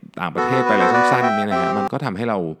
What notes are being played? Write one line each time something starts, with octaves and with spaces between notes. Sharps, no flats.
B3 F#4 A4
A4
B4
A4 C5
B4 D5
E5 G5
C4 G4 E5 G5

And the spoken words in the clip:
ต่างประเทศไปอะไรสั้นๆเนี่ยนะฮะมันก็ทำให้เรา